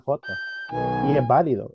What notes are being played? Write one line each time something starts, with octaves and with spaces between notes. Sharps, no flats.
G6
B1 B2 D#3 G#5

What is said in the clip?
foto. Y es válido.